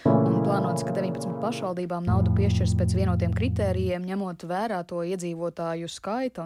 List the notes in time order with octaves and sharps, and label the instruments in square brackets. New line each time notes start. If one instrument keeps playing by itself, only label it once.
[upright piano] A#2 C#3 E3 A3 E4
[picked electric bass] F2 A2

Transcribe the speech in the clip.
un plānots, ka 19 pašvaldībām naudu piešķirs pēc vienotiem kritērijiem, ņemot vērā to iedzīvotāju skaita